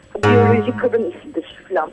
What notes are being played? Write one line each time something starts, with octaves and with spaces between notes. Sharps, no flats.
G#2